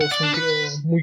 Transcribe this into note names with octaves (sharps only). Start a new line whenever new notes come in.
F#5
D5
D4
B4